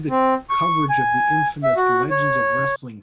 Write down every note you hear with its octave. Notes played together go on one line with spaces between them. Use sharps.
C4
C#6
G#5
E5
F#4
C#5